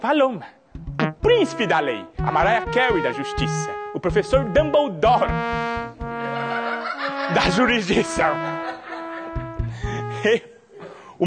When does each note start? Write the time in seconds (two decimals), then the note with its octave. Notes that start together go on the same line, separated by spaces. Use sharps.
0.75 E3
0.87 C#3
0.99 D#3
1.23 C#3 E4
2.19 D#3 F#4
2.42 E3
2.66 D#3 A#4
2.90 E3
3.14 G#4
3.38 D#3
4.09 E3 G#4
4.33 D#3
4.57 C#3
5.05 D#3 A#3
5.29 E3
5.53 D#3
5.76 B2
6.00 C#3 A#3
6.96 C#4
7.44 D#3
7.68 E3
7.92 D#3 E4
8.16 D#3
8.87 E4
9.36 B2
9.59 A#2
9.84 A#2 G#4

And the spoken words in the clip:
Paloma, o príncipe da lei, a Mariah Carey da justiça, o professor Dumbledore da jurisdição, o